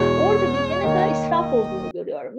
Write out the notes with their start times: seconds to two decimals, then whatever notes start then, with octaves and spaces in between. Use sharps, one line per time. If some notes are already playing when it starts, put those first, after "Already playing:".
Already playing: E2 B2 G#3 C#5
0.83 D#3 A#3 D#4
1.31 D#5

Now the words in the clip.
Orada bile ne kadar israf olduğunu görüyorum.